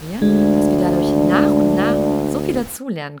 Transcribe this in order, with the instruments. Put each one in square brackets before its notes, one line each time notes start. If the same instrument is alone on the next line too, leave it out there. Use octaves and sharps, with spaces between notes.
[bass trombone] D2 [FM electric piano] G#3 [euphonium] D4